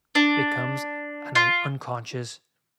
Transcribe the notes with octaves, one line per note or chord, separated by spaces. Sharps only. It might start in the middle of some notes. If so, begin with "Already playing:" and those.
D4
F4